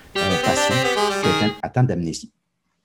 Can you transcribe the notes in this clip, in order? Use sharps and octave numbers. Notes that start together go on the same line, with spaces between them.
G3 G4
B3
C4
D4
C4
B3
G#3
G3
D#3 G#4